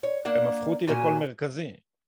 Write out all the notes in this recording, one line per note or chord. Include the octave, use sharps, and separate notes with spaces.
C#5
A#3 D4 F#5
A#2 C#4 F#4 G#5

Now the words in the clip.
הם הפכו אותי לקול מרכזי.